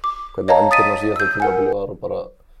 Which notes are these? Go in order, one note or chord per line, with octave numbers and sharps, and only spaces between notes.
D6
C#5 D#5 F5 A5 A#5
D#6 A6 B6 D#7
E6 G6
A#4 F#5 G#5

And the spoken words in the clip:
hvernig endirinn á síðasta tímabili var og bara